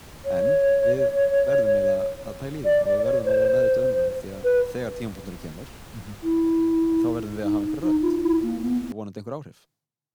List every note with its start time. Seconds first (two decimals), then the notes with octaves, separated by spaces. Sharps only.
0.25 C#5
2.64 D5
2.85 D5
3.04 C#5
3.25 C5
4.44 B4
6.23 E4
7.43 D#4
7.82 D#4
8.02 F4
8.22 E4
8.42 A#3
8.62 B3